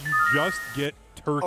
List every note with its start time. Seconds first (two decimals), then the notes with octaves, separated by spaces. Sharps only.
0.06 A6
0.12 D#6
0.19 F6
0.26 A#6